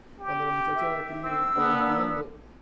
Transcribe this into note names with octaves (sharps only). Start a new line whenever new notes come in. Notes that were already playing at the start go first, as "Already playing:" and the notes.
G4
E5
C4 E6
A#3 B3 D4